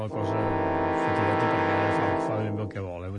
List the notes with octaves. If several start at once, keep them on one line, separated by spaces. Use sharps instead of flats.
C3 D#3 E3 A3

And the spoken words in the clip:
la cosa fotudota perquè ara fa, fa ben bé el que vol eh?